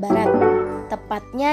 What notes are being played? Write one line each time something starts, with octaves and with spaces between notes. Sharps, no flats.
F#3 E4 G4
G4 B4
G2
F#4 A4